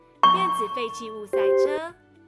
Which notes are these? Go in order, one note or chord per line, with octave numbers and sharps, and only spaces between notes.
C#6
G4 C5